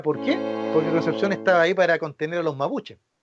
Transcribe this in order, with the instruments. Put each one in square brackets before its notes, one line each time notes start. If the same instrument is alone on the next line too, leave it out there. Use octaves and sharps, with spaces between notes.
[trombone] A2 [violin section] C#4 C5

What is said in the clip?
¿Por qué? porque Concepción estaba ahí para contener a los mapuches.